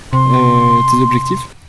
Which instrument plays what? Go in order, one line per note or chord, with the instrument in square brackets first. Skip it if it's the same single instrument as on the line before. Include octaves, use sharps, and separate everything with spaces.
[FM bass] C3 [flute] C6